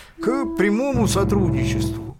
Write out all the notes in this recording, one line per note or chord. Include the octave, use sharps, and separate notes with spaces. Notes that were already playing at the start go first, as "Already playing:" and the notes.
E4
C2 A2 E4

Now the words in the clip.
к прямому сотрудничеству.